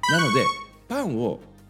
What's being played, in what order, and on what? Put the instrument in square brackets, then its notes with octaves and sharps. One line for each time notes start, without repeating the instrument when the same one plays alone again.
[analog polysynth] B5
G6
F#6
C#6